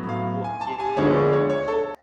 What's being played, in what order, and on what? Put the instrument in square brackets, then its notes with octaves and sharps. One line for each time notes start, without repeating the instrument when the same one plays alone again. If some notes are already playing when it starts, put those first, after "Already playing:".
Already playing: [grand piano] A2 F#3 B3
F5
G#5
A5
G#5
D2 D3 F3 G#3 B3 C#5
D5
C#5
C#5
A4